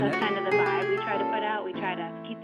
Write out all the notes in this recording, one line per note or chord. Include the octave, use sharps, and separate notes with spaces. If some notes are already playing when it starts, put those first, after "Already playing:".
Already playing: C#3 F3 A3 C#4
F#4
G4
C3 F3 A3 G#4
G4
G#4
A4
G3 A#3 C#4 F4 A#4
E3 A3 C4 E4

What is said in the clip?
That's that- kind of the vibe we try to put out. We try to keep